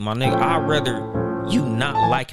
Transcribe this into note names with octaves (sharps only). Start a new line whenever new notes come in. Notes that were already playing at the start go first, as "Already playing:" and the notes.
A2 F3 A3 C#4 G5
A2 F3 A3 C#4
A5
E3 G#5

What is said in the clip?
my nigga. I'd rather you not like